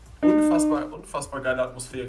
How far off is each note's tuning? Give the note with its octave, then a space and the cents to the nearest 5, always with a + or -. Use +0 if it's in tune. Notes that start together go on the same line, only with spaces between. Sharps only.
D#4 -40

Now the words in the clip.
unfassbar, unfassbar geile Atmosphäre.